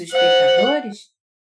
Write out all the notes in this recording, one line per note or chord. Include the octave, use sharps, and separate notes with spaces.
C5 F#5